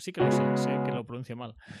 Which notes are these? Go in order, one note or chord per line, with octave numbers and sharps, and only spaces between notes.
C#3 G#3 B3 F#4
F#4